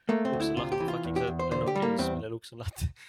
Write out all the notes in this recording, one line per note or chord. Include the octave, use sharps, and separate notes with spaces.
A3 A#3
C4
D2
E4
C3 F4
G4
E3
F4
E2
G4
E2
C5
D3 C5
G4
G3
A#3
E2 C4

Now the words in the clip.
uks on lahti, fucking sa oled lennukis, millel uks on lahti